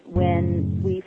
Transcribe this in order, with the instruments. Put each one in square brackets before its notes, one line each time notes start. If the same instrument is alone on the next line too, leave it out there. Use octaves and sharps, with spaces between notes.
[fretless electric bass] F#2 A2 C#3